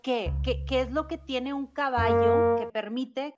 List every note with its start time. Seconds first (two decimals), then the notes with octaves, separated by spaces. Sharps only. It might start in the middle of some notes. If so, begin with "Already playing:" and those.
0.26 C#2
1.98 F#2 A#3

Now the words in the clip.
qué? qué? ¿Qué es lo que tiene un caballo que permite